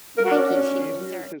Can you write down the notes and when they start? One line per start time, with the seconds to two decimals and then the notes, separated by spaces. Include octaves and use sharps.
0.18 A#4
0.25 F#4
0.31 D4
0.38 C#4